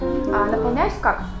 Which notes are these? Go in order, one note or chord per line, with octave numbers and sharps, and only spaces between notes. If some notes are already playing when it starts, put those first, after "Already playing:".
C4 F4
D#4 G4
D#3 A4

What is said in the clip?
А, наполняюсь как?